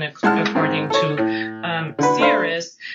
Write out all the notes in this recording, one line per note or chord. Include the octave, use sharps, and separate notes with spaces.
C2 G#3 F#5 A5 F6
G#2 D#3 C4
A4 C#5
A2
D3 F#4 B4
A3 D4 C5 F5 B5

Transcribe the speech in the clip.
ac- according to um, theorists,